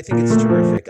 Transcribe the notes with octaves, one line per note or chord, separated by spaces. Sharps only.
A#2
A3
F3